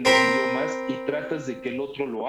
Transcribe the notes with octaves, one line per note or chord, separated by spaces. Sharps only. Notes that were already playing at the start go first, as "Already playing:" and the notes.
C4 A#4 B5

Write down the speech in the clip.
los idiomas y tratas de que el otro lo